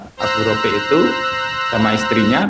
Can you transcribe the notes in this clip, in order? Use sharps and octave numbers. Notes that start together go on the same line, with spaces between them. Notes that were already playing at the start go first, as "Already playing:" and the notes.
C5 A#5 E6 F#6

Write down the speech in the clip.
Abu Rafi itu sama istrinya